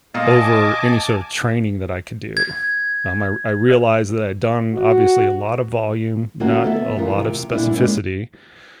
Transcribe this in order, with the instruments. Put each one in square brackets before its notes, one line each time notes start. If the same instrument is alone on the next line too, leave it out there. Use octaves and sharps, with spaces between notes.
[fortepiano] A#2 [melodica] D#5 [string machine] G#5 A5 D6
[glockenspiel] G#6
[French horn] F#4
[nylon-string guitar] D3 A3 A#3 C#4 F4 F#4
B3 A4 D5 E5
D2 E3 F3 F4 A#4
C3
G2 A#2 D3 D4 E4
G#3 A#3 C#4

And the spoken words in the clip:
over any sort of training that I could do. Um, I, I realized that I'd done obviously a lot of volume, not a lot of specificity,